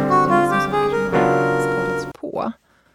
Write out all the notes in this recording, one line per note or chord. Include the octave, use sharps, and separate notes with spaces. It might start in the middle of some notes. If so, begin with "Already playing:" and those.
Already playing: D3 G3 C4
F#4
F4
G4
G#4
A#4
C#3 F#3 B3 D4 F4 A#4